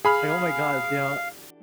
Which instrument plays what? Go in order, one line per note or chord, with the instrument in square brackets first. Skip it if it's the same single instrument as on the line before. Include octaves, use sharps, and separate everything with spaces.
[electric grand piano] G#4 B5 F6 [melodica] F5